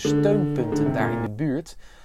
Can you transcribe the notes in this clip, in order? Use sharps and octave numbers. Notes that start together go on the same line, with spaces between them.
D3
D#3
D3
C3
A#2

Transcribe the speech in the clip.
steunpunten daar in de buurt,